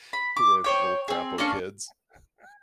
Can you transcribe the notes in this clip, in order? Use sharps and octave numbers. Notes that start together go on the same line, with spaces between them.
B5
D6
C5 C#5 G5
C4 G#4
A#3 C#4 D4 C#6